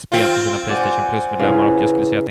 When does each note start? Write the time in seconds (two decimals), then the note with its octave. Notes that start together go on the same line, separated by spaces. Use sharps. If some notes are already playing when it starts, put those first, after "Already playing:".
0.12 C4 F4
0.70 C5 D5 F#5 G#5
1.40 C#3 E4 B4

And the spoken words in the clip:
spel till sina Playstation Plus-medlemmar och jag skulle säga att det